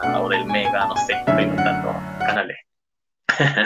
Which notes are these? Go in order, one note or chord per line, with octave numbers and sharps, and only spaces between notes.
B2 A3 D4 F#5
A5
G#5
G#5
A5
G#5
F#5
F#2 D3 A3 C#4 E4 E5
F#5
F#5